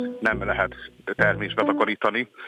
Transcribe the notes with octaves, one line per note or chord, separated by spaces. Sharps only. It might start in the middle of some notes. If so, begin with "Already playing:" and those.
Already playing: B3 B4
B1 B2
A1 A2 E3
D4 D5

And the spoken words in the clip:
nem lehet termés betakarítani,